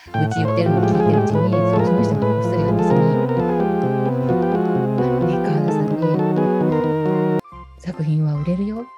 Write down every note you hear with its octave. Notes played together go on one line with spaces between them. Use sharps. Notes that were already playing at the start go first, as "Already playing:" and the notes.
A2 G5
F#5
A2
C5
C#5
F3
G4
F#4
G#3 G4
G4
G#4
A2
G#4
G4
A2
B4
F3 C#5
A4
G#3 A#4
B4
A2
A2 B4
F3
G#3
A4
C3 A#4
B3
A#4
F3 A4
G#4
G#3 G4
C3
B3
F3 F#4
G4
G#3 F#4
C3
B3 F#4
F3 F#4
G4
G#3
D#3 A4
D#3
B4
F#3
A4
B3 G#4
D#3
A#4
D#3
F#3